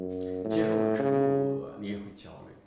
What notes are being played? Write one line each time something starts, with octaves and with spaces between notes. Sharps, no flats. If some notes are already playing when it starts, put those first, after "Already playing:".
Already playing: F#2
A2
C#3